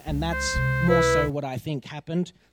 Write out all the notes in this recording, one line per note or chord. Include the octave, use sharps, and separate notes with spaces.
C#2 D#3
C5
C#2 C3
E4 B4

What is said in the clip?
And that's more so what I think happened.